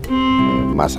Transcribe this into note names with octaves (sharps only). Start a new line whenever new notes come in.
C4